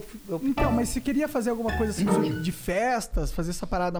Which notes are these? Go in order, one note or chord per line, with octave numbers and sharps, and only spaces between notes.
D2 B2 D4 D5 E5 A5
D#2 F#4 G#5 G#6 A6 E7
D#3 F#3 G3 D#4 A4 A#4
F#6